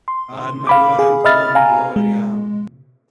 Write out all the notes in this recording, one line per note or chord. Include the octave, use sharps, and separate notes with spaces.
C6
F5 B5 D6
G#4 F5
D#5 E5 B5 F6 A6
F5 G#5 A#5
G#3